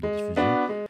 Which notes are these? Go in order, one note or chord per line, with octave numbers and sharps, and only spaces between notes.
G#3
B3 D4 F#4
G#3